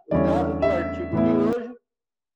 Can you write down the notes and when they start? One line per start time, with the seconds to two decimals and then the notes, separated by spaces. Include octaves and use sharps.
0.11 E2 D3 G3 C#4 E4 D5
0.62 E5
1.13 A2 E3 B3 E4